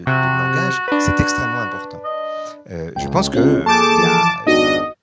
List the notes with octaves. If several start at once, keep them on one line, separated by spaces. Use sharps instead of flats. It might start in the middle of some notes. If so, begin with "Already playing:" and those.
C3 F#4
D4 F#4 B4
D#5
C#2 G5
C#2 C4 C#4 F4
A#3 G#4 A4 A5 C#6 D6 G6
E3 F3
G#1 F2 B3 D4 D#4 F#4 D#5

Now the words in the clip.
langage, c'est extrêmement important. Euh, je pense qu'il euh, y, a,